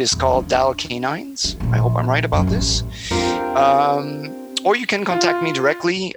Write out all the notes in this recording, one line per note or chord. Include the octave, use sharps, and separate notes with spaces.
E2
D4
D4
A#1 D3
F#2
A1
C4 D4 F4 G4 A#4
F4